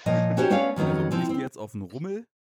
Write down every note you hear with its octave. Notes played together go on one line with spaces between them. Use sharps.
A#2 F3 C#5 D#5
C#4 D#4 F#4 G4 C5 C#5
A3 B3 C#4 C#5 D5 F5
F2 D#3 F#3 B3 C#4
E3 F3 C4
C4